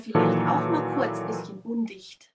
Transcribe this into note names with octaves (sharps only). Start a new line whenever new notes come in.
A#2 D#3 E3 F#3 A4